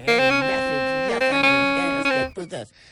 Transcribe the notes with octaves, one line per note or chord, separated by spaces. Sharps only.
A#3
C4
C#4
C4
A#3
C4
C#4
C#4
C#4
C4